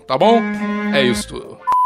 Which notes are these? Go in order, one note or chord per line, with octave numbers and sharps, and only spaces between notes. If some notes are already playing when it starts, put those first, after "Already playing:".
G#3
G#3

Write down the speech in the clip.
tá bom? É isso tudo.